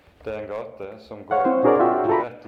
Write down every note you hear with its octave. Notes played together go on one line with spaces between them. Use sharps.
C#5 F5 F#5
C4 E4 C5
D4 F#4 G#4 A#4 C#5 D5
F4 F#4 E5 G5
A4 A#5 B5